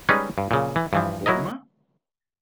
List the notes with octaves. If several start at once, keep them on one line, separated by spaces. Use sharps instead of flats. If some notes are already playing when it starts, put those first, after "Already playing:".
G3 G#3 C#4 D#4 B4
G2
A#2 C#3
E3
G2 E3 F3
F#3 E4 A#4 D#5